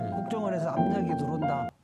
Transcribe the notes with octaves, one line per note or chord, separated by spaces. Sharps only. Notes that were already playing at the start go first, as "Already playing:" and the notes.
Already playing: A#1 A#2 F3 G#3 E5 F5
G5
F5
E5
E5
F2 E3 A#3 C#4 G5
G5
F5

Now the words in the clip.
네. 국정원에서 압력이 들어온다.